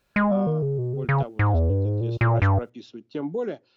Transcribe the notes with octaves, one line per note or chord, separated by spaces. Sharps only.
G#3
G3
D#3
C#3
B2
C#3
C#3
G#2
E2
G2
G#2
A#2
A#2
G2